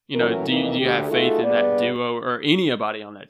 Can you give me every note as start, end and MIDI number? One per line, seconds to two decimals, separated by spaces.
0.15 0.45 45
0.15 0.45 52
0.15 0.45 54
0.15 0.45 61
0.15 0.45 70
0.49 0.74 41
0.49 0.74 52
0.49 0.74 58
0.49 0.74 63
0.79 1.06 38
0.79 1.06 67
1.09 1.42 57
1.09 1.42 63
1.09 1.42 65
1.09 1.42 66
1.09 1.42 68
1.09 1.42 69
1.44 1.90 43
1.44 1.90 59
1.44 1.90 68
1.44 1.90 71
1.44 1.90 74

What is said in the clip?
You know, do you, do you have faith in that duo or anybody on that